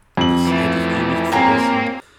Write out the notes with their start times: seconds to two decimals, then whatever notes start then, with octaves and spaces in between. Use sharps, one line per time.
0.17 F2 F#7
0.47 E3 A3
1.32 A#3 C4 G4 C#5 G#5 A#5